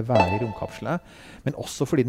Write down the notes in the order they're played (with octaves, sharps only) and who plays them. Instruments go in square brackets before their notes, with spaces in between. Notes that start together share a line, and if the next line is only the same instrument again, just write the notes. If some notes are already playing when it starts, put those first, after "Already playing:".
[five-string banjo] E5 A5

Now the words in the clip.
å være i romkapslene, men også fordi